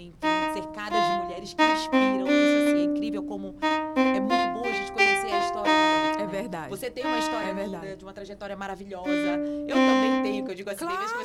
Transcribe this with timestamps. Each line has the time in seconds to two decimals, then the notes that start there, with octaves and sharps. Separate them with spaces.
0.23 D#4
0.91 F4
1.59 D#4
1.93 C4
2.27 D4
3.62 D#4
3.96 C4
4.30 F4
4.64 G4
4.98 G4
5.32 F4
5.65 D#4
7.02 D#4
9.05 D4
9.73 C4